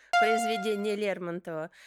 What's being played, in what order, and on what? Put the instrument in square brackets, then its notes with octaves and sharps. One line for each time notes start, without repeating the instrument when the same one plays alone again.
[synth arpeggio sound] F5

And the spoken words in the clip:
произведения Лермонтова.